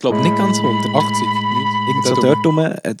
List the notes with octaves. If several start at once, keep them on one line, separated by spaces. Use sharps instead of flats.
A2 G#3 B5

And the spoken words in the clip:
glaube nicht ganz 100. 80, 90. Irgend so dort rum. hat